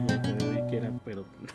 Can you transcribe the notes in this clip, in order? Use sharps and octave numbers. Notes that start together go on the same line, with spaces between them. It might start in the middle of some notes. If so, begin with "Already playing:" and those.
Already playing: B2
C4
C#4
D4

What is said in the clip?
Fue de "Oye, Kiara, pero